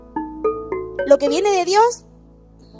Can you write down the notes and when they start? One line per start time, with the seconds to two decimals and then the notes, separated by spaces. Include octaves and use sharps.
0.16 D#4
0.44 A4
0.72 F#4
0.99 C#5
1.27 A#4